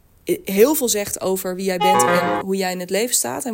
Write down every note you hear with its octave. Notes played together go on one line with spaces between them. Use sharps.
G#4
B2
F3
G#2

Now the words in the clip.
heel veel zegt over wie jij bent en hoe jij in het leven staat en